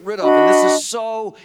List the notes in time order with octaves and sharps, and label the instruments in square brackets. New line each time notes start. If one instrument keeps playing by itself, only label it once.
[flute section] D4 F#4 D#5 B5